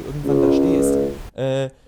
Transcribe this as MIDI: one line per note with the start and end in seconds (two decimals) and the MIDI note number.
0.25 1.09 37